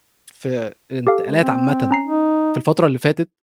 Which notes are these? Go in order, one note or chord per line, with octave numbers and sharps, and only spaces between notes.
G4 A4 F5
G#3
C4
C#4 A#5 C7
D#4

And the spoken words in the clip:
في الانتقالات عامة في الفترة اللي فاتت